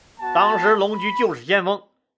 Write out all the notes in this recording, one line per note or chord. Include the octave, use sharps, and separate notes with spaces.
B3 F#4 A5
B5